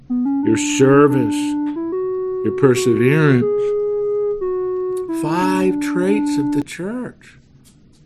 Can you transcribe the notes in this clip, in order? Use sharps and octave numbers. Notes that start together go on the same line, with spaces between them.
B3
C#4
D4
D4
E4
F#4
F#4
G#4
F#4
E4
D4
D4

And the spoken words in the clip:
your service, your perseverance. Five traits of the church